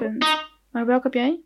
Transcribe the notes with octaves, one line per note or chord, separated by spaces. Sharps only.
D#4